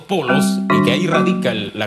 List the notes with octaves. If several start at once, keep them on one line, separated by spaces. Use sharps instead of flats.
G3 C4 F#4
D#3 G3 D4 F#4
F#3 A#3 F#4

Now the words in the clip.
polos y que ahí radica la